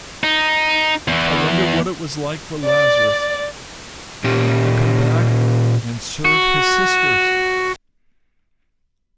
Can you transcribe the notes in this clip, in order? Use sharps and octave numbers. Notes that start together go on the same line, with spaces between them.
D#4
E2 E3
D5
A#2 C#4 G4
F#4